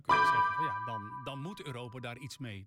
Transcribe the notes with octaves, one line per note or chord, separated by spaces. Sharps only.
B5 D6 G6 D7